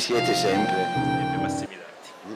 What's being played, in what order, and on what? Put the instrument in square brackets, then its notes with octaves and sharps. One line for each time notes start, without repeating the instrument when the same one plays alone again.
[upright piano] C3 F3 C4 D#4 G#4 [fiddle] F5
[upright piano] F3 A#3 F4 A#4 C#5 [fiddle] G5
[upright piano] D#2 C#3 F3 A#3
G2 D#3 G3 C#4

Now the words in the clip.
siete sempre. Li abbiamo assimilati.